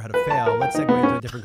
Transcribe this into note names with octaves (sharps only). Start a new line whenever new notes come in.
B4
A5
A#4
G5
D#4
B3
C#4